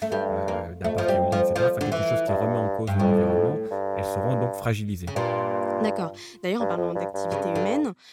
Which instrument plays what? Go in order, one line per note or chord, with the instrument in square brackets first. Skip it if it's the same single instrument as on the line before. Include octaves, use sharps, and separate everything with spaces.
[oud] A3
[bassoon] G2 [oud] G3
[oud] A#3
[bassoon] F2 [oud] A3
[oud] F3
G3
F3
F3
D3
E3
[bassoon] G2
[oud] G2
[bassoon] F2 [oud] A2
[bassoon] G2
[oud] C#3
[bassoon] G2 [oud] A#2
[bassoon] G2
F2
G2
G2
[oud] C#3
D3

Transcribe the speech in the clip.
d'un parc éolien etc enfin quelque chose qui remet en cause leur environnement elles seront donc fragilisées D'accord. D'ailleurs, en parlant d'activité humaine,